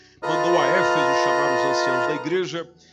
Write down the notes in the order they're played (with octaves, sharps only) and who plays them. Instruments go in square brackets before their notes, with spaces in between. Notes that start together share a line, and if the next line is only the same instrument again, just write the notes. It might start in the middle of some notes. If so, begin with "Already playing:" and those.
[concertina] F4 A4 B4 D#5 A#5 F6